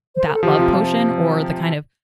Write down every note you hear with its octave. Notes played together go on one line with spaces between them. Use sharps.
C5
A#4
A4
F3 G4
C3 F4
F3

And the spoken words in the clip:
that love potion or the kind of